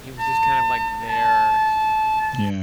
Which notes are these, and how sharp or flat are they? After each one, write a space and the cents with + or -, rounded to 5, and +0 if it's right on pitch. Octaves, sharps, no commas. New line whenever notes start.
A5 +40
A5 -20